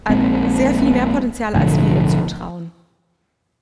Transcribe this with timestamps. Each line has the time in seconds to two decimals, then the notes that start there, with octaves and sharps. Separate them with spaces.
0.10 A#1 A#2 G#3 C4
1.54 B1 A2 D3 F3